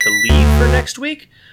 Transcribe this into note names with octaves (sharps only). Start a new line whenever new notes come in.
B6
D2